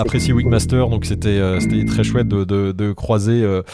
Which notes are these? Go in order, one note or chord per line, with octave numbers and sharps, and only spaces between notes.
E1 E2 D3 G3 C7
A1 A2 E3 G3 C7